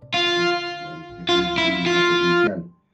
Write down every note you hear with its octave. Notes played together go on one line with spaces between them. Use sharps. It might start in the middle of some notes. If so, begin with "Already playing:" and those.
F4
F4
E4
F4